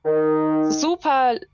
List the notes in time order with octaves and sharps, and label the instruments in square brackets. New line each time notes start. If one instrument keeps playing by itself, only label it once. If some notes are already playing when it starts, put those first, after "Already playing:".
[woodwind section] D#3